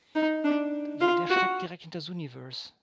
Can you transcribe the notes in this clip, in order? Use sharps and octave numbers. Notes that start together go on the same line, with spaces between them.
D#4
D4
F4
F#4